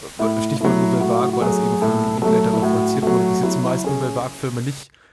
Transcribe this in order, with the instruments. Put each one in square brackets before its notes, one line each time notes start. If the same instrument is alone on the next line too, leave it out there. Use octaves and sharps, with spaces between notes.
[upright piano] A2 [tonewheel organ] E4
[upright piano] F#3 A3 [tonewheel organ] E4
[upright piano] A2 [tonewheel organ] F#4
[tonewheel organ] F#4
[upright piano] F#3 A3 [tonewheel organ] G#4
[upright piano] A2 [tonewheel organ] A4
[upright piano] F#3 A3 [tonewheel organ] A4
[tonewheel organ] E4
[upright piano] A2 [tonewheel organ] F#4
[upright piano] F#3 A3 [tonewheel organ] F#4
[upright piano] F#3 [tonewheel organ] E4
[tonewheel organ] E4
[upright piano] C#4 G#4